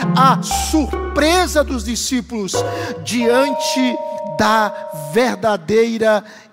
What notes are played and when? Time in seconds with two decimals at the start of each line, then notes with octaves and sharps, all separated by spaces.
0.02 D#3 F3 G#3
0.51 C#2 G5
0.93 F#4
2.55 G#2 B4 C#5 F5
3.19 D5 D#5 A#5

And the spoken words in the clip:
a surpresa dos discípulos diante da verdadeira